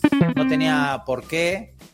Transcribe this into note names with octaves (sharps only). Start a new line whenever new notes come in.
D4
C#4
E3
B3
C4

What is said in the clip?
no tenía por qué,